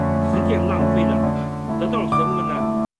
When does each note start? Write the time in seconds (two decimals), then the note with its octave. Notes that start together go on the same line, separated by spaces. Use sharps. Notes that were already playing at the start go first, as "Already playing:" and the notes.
Already playing: F2 D3 A3 C#4
0.33 F2
0.79 D3 A3 C#4
1.23 D3
1.68 A3 E4
2.12 D3 D6
2.56 A3 E4